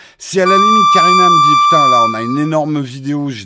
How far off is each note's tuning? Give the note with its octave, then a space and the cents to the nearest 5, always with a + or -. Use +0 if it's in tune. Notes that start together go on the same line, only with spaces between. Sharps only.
D6 +0